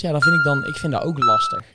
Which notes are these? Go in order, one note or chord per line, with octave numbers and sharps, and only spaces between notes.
F6
E6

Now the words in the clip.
Ja, dan vind ik dan, ik vind dat ook lastig.